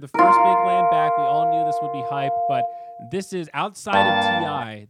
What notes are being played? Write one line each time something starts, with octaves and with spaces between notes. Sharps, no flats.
F4 A#4
G2 A#3 A5